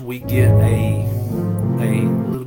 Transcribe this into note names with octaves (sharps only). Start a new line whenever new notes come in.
G#1 E2 A#2 E3 G#3 C#4
B2
G#1 D#3 F3 A3
A2 C3 E3 F3 A3 A#3